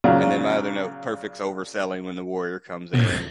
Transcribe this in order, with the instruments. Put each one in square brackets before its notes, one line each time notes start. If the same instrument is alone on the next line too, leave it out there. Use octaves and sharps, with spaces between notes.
[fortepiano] A#2 C#3 F#3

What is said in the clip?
and then my other note, Perfect's overselling when the warrior comes in.